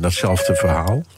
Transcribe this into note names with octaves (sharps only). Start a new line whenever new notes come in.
C5
E5
C#5